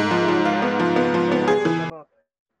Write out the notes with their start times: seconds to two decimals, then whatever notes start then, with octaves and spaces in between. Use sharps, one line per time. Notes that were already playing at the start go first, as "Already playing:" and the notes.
Already playing: G#2
0.11 F3
0.28 F3
0.45 F4
0.62 B3
0.79 F3
0.96 B3
1.14 F3
1.32 B3
1.48 G#4
1.65 E3